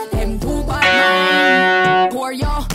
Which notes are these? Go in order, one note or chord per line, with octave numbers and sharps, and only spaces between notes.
F#4 C#5